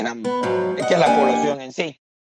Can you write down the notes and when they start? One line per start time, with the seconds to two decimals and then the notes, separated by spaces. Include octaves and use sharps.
0.24 B3
0.43 G#2 F3 F#3
0.80 D#5 F#5
1.06 F2 A#3 D4 G4 F#5 G#5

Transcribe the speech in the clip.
eran, que es la población en sí,